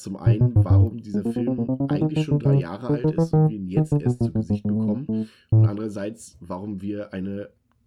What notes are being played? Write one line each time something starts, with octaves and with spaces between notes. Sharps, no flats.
A#2
B2
G#2
G2
G#2
A#2
B2
C3
A#2
C3
C#3
D3
D#3
D#3
D3
C#3
D3
D#3
E3
D#3
D#3
D3
B2
A#2
A2
G#2
G#2
A2
G#2
A2
A2